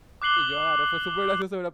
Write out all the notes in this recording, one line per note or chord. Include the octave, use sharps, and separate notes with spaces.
D6 F#6 C7 F#7 G7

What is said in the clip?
Y yo agarré, fue súper gracioso, ¿verdad?